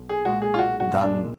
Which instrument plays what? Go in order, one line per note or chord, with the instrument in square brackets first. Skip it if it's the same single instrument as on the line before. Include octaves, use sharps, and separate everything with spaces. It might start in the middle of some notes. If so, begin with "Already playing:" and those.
Already playing: [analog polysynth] B1
[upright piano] G#4
[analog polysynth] A#2 G#3 [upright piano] F#4
[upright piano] G#4
F4
[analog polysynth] B1 [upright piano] F#4
[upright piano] F#4
[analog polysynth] A#2 G#3
[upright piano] D4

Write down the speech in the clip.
dann